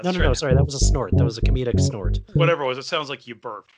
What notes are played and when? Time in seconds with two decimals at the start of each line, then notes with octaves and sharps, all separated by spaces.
0.20 E1
0.51 E2 C3 D#3
0.81 G1
1.12 F#2 C#3
1.42 G1
1.73 F#2 C#3
2.04 G1
2.35 D3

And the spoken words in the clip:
no, no, no. it. Sorry, that was a snort. That was a comedic snort. Whatever it was, it sounds like you burped.